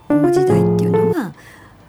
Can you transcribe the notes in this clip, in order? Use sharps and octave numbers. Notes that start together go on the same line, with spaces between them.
D4
F4
F#4
A2 F3 G#4
A4